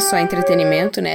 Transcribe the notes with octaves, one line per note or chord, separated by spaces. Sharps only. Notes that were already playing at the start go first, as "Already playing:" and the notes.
Already playing: G4
C#5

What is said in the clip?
só entretenimento, né?